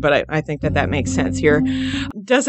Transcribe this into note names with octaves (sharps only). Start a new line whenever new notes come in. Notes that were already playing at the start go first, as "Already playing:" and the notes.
Already playing: B1
G1 F#2 D3 C#4
C4
C4
C#4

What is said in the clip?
but I, I think that that makes sense here. Does